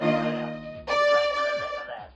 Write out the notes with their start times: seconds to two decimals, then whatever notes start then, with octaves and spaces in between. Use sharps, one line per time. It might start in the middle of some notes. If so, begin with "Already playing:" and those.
Already playing: D#3 A#3 D4 F4 D#5
0.90 D5
1.34 D5